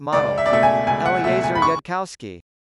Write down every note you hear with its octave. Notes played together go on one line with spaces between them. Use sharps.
C#2 D5
E5
D5
B2 A3 E5
G#5
C#2 G#5
F#5
B2 A3 E5
G#5
B5
C#6